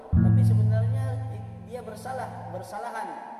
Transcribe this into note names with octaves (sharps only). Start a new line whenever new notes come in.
F2 A2